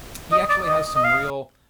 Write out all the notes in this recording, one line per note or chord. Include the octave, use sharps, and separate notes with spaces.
D#5
D5
D#5
D#5
F5